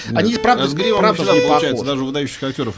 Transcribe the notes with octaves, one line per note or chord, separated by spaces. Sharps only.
A4
B4
B4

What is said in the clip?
Они, Нет. правда, а с гримом правда всегда не получается, похожи. даже выдающих актеров.